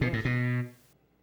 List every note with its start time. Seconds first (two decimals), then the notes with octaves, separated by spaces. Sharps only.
0.01 B2
0.13 A2
0.25 B2